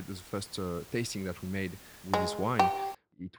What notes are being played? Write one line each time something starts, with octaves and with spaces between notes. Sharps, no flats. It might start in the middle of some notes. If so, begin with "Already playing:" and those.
G#3
G4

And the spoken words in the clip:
the first uh, tasting that we made with this wine, it